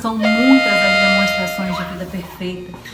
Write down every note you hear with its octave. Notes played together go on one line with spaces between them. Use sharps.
D#5 F5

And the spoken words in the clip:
São muitas as demonstrações de vida perfeita